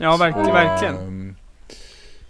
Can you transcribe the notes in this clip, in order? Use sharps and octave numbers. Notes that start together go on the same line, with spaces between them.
E3
A#3
D#4
E4